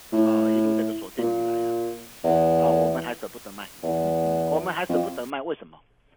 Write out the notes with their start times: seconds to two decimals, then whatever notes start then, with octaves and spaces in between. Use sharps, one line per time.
0.13 A2
1.18 A#2
2.24 E2
3.83 E2
4.89 F2